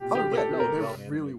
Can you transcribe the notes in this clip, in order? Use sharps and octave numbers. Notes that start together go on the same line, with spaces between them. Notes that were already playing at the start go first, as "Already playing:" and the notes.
Already playing: A#2 G4
G4
A4
A#4